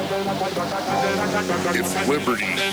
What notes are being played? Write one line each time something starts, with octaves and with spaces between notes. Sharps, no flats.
F#2 C5 F5 G5 C6